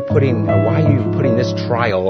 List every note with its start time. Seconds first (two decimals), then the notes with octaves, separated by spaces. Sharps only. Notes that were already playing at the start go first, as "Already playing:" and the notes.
Already playing: C#5
0.10 G#2
0.29 E3
0.48 G#2 E5
0.68 E3
0.86 G#2
1.06 F3
1.24 C#5